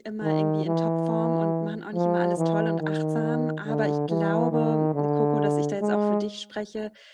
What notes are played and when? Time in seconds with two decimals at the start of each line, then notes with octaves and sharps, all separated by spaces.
0.23 D#3
0.66 E3
1.94 F3
2.37 E3
2.80 D#3
3.66 D3
4.09 E3
4.51 D#3
4.94 D3
5.80 G#3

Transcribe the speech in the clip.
immer irgendwie in Topform und machen auch nicht immer alles toll und achtsam. Aber ich glaube, Coco, dass ich da jetzt auch für dich spreche.